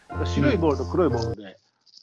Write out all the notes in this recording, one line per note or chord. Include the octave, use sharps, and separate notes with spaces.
F2 F4 F5
A#2 G6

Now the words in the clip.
ル、白いボールと黒いボールで、